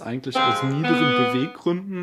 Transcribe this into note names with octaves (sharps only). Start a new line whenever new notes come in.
C3 F3 G#3 C4
B3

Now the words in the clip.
eigentlich aus niederen Beweggründen